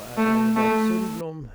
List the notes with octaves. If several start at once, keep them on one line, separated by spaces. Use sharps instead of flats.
A3
A3